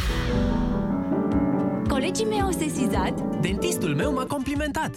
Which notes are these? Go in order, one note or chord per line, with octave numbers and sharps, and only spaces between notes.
E2
B2 G3
E2
B2 G3
F#2
D3 G3 D4 G4
F#2
D3 G3 D4 G4
A2
F#3 C#4
A2
F#3 C#4
E2
D3 G3 C#4 G4
E2
D3 G3 C#4 G4
F#3
B3 D4 A4
F#3
B3 D4 A4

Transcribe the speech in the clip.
Colegii mei au sesizat. Dentistul meu m-a complimentat.